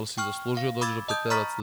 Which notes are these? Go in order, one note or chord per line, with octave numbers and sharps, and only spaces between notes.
G5 C#6 F6
F5
B5 D6 E6 G#6 A6
D#5 A5 D#6 G6
A#5 B5 C#6 F6 A6 B6